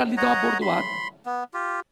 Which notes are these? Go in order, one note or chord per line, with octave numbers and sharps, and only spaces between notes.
C#5 D#5 F#5 A#5
B5 C6
B3
F4 G4